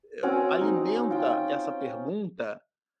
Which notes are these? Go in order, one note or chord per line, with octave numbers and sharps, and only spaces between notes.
C4 C#4 F#4
D#4
F4 G5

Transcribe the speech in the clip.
alimenta essa pergunta